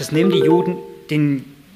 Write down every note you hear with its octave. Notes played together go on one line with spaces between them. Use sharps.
A#4
F4
G4
A#4
A5